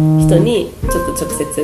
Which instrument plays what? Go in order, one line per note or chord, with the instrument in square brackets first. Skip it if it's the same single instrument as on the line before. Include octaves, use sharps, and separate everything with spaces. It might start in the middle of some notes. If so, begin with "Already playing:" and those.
Already playing: [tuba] D#3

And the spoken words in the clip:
人にちょっと直接